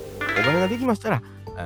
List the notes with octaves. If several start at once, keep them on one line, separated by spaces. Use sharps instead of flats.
D4
E4
F4
A#4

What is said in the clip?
お金ができましたら、